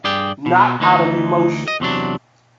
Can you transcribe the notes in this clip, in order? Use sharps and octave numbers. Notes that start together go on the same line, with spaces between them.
G2 G#4 D5 G5
B2
D2 E3 D#4
D#5
E2 C3 F#3 D4